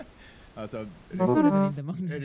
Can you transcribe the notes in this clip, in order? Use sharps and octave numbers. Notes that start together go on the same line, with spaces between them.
F#3
B2
D#4
D4
G3